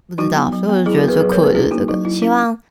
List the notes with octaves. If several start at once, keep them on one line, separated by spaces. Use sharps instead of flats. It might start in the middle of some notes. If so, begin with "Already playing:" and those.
F#3 D#4 F#4
B3
F#3
B3
F#3 E4 G#4
F#4 A#4
B3
G#4 B4
F#3 G#4 B4
A#4 C#5
B3
G#4 B4
C#4 E4 G#4
A#3 D#4 F#4
F#3 D#4
F#3 E4
C#4 E4